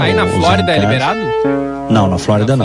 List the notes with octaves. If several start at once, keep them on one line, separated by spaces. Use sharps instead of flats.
A4
F5
A4
C#3